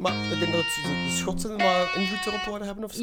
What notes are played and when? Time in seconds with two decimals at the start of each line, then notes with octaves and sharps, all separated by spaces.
0.08 G#2 A#4
0.84 F2
1.60 F#4 F5